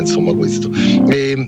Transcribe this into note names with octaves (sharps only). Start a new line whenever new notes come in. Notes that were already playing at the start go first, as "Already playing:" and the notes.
Already playing: D#3 G#3 F4
A#2 G#3
A#2 G3 A#3 D4
C4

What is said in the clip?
insomma questo. E,